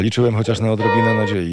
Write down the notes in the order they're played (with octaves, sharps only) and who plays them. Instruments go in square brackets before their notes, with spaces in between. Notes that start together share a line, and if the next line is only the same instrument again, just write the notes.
[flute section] D4 A#4 [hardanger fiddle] B4 A#5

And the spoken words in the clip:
liczyłem chociaż na odrobinę nadziei.